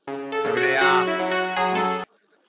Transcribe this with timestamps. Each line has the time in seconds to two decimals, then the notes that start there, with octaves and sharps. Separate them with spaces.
0.07 C#3
0.32 A4
0.45 C#3
0.57 F#4
0.81 F#3 F#4
1.07 E4
1.19 F#3
1.31 F#4
1.56 F#3 G#4
1.75 A4